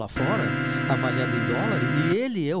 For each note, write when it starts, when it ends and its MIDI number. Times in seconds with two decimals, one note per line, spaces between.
0.16 2.12 47
0.16 2.12 50
0.16 2.12 60
0.16 2.12 64
0.16 2.12 77